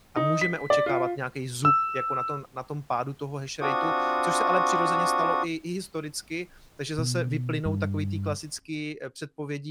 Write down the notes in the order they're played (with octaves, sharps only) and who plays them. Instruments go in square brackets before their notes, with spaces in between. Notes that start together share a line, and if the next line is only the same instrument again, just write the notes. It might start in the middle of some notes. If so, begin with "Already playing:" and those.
[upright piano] D#4
B6
D5
F4
[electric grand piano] E6
[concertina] C4 D4 F4 F#4 C#6 D#6
[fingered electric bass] B2
G2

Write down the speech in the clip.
A můžeme očekávat nějaký zub jako na tom, na tom pádu toho hash rateu, což se ale přirozeně stalo i, i historicky, takže zase vyplynou takový ty klasický eh, předpovědí